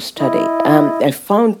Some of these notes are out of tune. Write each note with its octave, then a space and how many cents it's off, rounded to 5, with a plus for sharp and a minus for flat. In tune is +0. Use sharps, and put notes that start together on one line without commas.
E4 +0 D#5 +0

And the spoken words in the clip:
study, um, I found